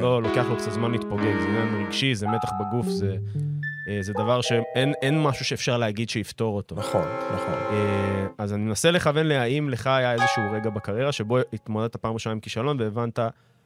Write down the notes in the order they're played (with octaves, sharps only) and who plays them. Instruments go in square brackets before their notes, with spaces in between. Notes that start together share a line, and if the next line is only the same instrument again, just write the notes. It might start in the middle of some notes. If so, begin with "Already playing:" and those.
[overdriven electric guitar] G#3 [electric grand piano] E4 F#4
[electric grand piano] G#2 D4 [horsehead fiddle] E4 A#4
[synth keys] F#5 G#5 A5 D#6 E6
F#3 G4
G#2
D3
A6
B4 G#5 A5 D#6
[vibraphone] A#4 B4 D#5 E5 G5
[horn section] C3 E3 C4 C#4 A4 C6
[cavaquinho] C#5 G5 G#5 D#6